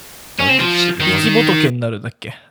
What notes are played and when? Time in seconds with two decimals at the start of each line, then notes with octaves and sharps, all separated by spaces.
0.40 C#4
0.50 C4
0.60 F3
1.00 D#3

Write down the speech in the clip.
断食して生まれ生き仏になるだっけ？